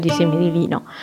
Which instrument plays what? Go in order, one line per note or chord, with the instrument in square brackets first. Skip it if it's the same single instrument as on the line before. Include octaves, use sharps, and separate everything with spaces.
[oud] D4